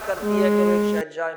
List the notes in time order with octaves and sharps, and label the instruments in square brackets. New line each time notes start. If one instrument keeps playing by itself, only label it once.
[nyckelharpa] G#3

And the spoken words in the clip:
کرتی ہے کہ وہ ایک شہنشاہ